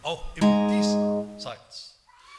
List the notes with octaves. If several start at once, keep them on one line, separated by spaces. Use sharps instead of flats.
G#2 G#3 G#5 A#5